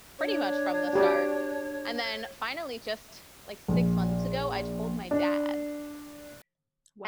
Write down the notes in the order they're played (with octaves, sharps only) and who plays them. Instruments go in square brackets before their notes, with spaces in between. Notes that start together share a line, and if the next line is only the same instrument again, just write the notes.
[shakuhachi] D4 [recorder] C#5
[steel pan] F#4 G4 D5
[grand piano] A#1
D4